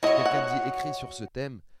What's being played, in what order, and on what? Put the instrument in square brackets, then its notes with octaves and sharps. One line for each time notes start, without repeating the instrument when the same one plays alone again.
[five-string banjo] E4 D#5 [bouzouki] F#4 C#5
[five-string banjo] F#5